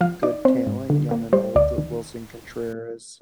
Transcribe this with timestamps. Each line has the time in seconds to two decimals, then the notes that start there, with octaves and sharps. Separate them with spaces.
0.01 F3 F5
0.23 D#4 D5
0.45 C4 C5
0.67 G#2
0.90 D3
1.11 A#3
1.33 G3 C5
1.55 D2 D5
1.78 D#3